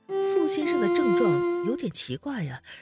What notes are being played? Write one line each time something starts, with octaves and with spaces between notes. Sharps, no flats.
G4
F4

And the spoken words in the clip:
宋先生的症状有点奇怪呀。